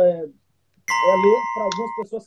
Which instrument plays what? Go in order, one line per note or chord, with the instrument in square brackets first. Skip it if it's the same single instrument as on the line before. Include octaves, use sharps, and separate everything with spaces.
[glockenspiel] A#5 C6 B6 C7